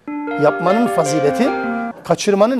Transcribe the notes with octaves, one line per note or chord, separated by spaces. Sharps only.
D4
A#4 F5
G4
D5 F5
G4
C5 F5
C4
G4 A#4 G5
A#3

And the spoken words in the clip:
Yapmanın fazileti, kaçırmanın